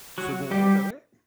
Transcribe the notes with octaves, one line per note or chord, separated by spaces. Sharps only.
F#3 F#4
G3 G4